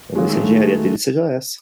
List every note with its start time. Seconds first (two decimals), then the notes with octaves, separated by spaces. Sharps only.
0.15 D#3 F#3 G#3 A#3 D#4 F#4
0.33 A3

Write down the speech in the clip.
Talvez a engenharia dele seja essa.